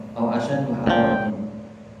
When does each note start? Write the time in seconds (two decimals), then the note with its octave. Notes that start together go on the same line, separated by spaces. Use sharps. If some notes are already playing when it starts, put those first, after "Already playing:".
0.87 C#2 F3 G5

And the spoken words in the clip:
atau asyaddu hararatin.